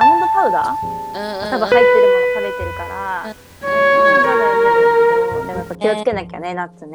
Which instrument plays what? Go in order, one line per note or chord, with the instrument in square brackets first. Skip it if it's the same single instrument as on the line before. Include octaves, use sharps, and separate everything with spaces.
[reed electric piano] A5
[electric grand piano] B4
[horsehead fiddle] C#5
A#4